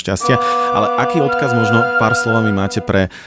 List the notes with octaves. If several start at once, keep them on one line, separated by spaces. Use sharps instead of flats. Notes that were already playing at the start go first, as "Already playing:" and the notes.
B3 F5 D6
F6